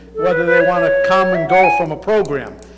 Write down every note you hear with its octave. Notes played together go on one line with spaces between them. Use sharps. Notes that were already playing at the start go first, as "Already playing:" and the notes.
A4
B4
B4
C#5
C#5
E5
F#5
G#5